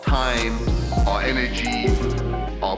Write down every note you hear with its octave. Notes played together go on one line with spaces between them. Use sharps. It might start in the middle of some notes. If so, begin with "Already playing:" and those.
D6
A#3
A#2
B1
F5
D5
C7
G2
F#5
G3
A#2
F#5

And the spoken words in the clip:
time, our energy, our